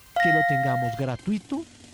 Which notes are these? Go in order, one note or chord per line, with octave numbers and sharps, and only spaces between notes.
F5 A#6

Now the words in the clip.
que lo tengamos gratuito